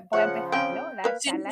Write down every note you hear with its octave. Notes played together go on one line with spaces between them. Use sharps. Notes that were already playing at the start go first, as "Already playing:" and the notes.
C#3 F3 F#5
C4 C#4 G5
A#3 B4 F5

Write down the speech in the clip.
voy a empezar, ¿no? La charla.